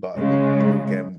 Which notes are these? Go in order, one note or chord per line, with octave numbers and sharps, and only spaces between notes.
C#3 G#3